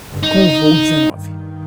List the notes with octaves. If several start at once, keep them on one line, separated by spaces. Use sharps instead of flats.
D#4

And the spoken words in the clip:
com o voo 19.